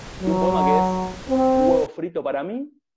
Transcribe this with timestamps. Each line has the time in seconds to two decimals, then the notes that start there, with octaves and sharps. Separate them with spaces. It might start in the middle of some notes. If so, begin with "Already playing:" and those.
0.22 F#3
1.29 C4